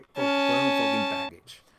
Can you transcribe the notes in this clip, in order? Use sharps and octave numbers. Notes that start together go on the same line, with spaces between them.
C#4 A5